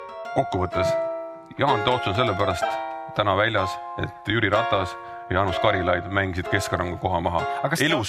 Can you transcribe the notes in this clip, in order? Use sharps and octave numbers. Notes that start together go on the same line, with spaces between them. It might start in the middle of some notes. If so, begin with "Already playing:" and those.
Already playing: G4 A#4 C#5
E5
F5
E4 G4 A#4 E5
F4 G#4 C#5 F5
F5
E5
F5
E5
F5
E4 A#4 C#5 E5 G5
F4 C5 G#5 C6
F4 A#4 C#5 F5
E4 G4 C#5 F5
F4 G#4 C5 E5
F4 G#4 C#5 F5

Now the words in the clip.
kokkuvõttes Jaan Toots on sellepärast täna väljas, et Jüri Ratas Jaanus Karilaid mängisid Keskerakonna koha maha. elu te...